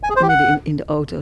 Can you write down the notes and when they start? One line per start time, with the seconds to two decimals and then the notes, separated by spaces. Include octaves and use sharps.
0.03 G#5
0.10 G#4
0.16 C5
0.22 G4
0.29 F#5